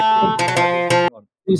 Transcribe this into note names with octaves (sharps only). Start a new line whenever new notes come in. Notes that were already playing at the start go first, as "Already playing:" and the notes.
Already playing: A3
F3
F#3
F3
F3